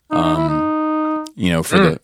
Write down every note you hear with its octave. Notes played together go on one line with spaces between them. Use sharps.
D#4
D#4
E4
D#4